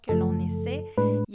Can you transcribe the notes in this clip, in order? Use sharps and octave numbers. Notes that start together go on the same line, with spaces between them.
F#2 C#3 F3 A3 A4
A2 G#3 D4 B4